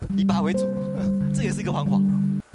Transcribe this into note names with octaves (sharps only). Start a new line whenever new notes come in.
G3
C3
A#3 C5
D3
G3
D3
A#3
D3
G3
D3